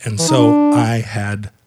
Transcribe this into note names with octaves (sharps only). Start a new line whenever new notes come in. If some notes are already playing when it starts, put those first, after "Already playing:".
E3
D#4
D4